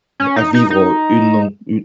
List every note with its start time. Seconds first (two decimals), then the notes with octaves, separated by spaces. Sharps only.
0.20 C#4
0.36 D#4
0.54 D#4
0.70 D#4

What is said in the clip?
à vivre une,